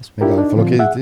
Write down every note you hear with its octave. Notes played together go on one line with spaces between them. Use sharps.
D4 E4 F4 G4 A#4
D4 D#4
A2 D3 F3 C4 F4
G#4 E5 F#5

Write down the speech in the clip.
Legal, ele falou que